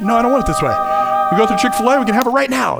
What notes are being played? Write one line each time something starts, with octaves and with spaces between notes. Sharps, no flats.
D#5 G5 D6 D#6